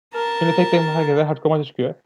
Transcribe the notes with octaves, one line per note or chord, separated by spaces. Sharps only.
A#4 A5